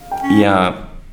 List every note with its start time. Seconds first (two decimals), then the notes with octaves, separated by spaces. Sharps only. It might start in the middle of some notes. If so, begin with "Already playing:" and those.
Already playing: F5
0.11 G5
0.23 C#4